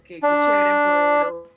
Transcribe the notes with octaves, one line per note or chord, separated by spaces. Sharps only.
D4